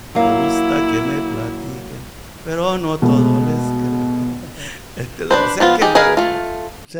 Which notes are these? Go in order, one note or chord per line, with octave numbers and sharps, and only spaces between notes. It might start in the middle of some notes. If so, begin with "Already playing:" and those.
F#3 A#3 E4 F5
B2 G#3 A3 F#4
D4 B4 C5
F3 B3 F4
D#4 G4 G#4
G#4 A#4 B4 D#5 F5
A3 F4